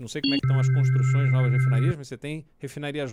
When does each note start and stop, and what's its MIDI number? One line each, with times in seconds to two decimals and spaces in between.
0.24 0.39 61
0.43 1.91 48